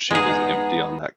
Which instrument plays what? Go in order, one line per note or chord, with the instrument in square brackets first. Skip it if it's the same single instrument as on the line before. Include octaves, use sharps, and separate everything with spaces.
[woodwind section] E2 D#4 [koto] G#3 G#4 [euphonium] B3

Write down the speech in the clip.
sheet is empty on that